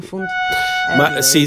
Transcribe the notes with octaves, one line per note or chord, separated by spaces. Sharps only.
F#5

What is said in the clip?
fundo. Ma, uh, sim,